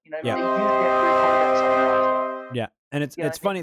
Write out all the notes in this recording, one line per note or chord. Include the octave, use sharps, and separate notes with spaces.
C4 G4 C5 D#5 E5